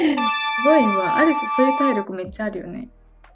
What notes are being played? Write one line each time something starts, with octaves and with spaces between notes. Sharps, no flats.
A5 D6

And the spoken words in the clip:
すごいわ。アリス、そういう体力めっちゃあるよね。